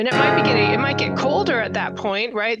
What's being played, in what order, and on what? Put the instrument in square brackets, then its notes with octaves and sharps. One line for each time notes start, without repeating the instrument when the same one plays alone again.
[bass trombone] A2 [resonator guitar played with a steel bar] C#3 F3 G#3
[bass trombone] G#2
G#2
F#2
F#2
F#2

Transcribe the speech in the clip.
And it might be getting, it might get colder at that point, right?